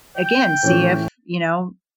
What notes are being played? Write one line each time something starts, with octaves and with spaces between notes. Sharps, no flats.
G5
A2 E3 C#4